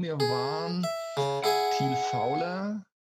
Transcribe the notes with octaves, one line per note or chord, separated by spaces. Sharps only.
G#4
E5
C#3
E4 G#4 F#5 G#5